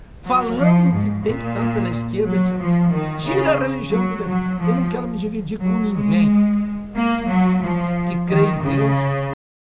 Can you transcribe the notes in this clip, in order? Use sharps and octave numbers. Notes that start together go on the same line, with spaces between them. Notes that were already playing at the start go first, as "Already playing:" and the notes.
F#3
F3
G#2
A#2
F#3
F3
D#3
C#3
F#3
F#3
F3
F#3
G#3
A#3
F#3
F3
D#3
C#3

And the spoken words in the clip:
falando que tem que estar tá pela esquerda, etc. Tira a religião do debate. Eu não quero me dividir com ninguém que crê em Deus,